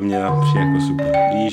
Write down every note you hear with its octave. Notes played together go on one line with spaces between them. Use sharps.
F#5
D3
C#4
D5
G5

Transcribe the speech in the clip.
mě přijde jako super. Víš,